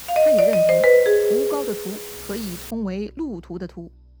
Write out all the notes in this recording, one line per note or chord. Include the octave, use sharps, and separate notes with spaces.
F5
D#5
D5
D#5
C5
B4
G#4